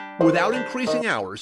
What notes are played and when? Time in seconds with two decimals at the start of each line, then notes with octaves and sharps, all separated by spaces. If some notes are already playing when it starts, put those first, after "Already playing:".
Already playing: G3 D4 G4
0.21 D#3 C5
0.52 G3 D4 G4
0.87 D#3 D#5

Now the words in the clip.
without increasing hours.